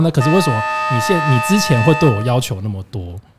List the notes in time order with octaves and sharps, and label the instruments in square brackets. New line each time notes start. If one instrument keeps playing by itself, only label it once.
[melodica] D#5 A5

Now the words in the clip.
那可是为什么你现你之前会对我要求那么多？